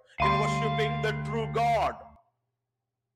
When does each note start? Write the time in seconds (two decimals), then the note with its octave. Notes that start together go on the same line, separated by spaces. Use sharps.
0.20 D2 G3 F5 C6 D#7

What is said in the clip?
in worshiping the true God.